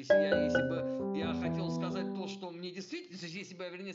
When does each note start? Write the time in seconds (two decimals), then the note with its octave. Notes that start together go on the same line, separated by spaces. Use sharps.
0.10 G3 D5
0.32 E2 C5
0.54 C3 C5
0.77 C4
1.00 G3
1.22 E2
1.45 E3
1.67 B3
1.90 G3